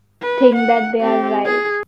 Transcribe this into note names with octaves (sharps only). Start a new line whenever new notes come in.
B4
F#5
C4 G4
G#4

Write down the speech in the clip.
think that they are right.